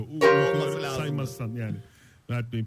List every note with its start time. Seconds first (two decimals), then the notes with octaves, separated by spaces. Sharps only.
0.21 F3 G4 A#4 C#5